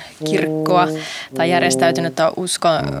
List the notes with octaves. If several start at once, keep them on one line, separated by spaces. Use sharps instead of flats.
D#3
C3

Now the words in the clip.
kirkkoa tai järjestäytynyttä usko,